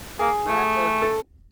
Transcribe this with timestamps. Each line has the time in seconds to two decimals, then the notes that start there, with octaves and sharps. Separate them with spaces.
0.19 A#3 G#4
0.48 A3
1.02 A4